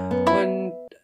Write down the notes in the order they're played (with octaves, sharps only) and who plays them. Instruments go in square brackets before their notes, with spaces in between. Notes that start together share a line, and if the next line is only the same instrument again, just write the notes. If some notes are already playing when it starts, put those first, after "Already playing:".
Already playing: [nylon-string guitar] F#2
B3
[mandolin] E4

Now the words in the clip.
Und